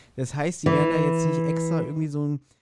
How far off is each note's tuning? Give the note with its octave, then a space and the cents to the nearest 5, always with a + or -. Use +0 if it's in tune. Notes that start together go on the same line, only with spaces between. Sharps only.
E3 -5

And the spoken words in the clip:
Das heißt, die werden da jetzt nicht extra irgendwie so ein,